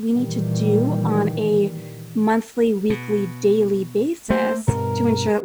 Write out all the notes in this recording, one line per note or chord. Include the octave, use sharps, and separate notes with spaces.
A#2 D#3 E3 G3
B2
A3 A#3 C5
G2 B2 A#4